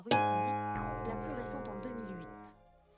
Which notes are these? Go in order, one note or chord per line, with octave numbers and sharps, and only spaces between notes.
G#2 G#5
E1